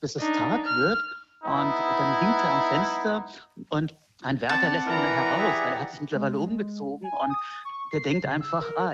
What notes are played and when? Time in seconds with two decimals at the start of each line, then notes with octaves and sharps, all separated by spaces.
0.19 D4 D#4
0.66 F6
1.44 B3 D#4 E4
4.49 C4 D5 F#5 A5
4.86 E3 A#4 A#5
5.38 G4 G#4 E5
6.15 G#3
6.38 G#3
7.04 G#5
7.30 D#6
7.65 C#6
7.91 C7
8.24 C#3
8.41 E6
8.61 A#4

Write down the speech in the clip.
bis es Tag wird und dann winkt er am Fenster und ein Wärter lässt ihn dann heraus, weil er hat sich mittlerweile umgezogen und der denkt einfach, ah,